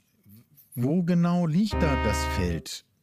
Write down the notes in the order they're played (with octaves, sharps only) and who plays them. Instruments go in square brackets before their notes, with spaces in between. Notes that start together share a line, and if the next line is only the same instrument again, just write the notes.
[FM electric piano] D2 [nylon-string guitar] C3 [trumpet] D#4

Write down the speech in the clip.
wo genau liegt da das Feld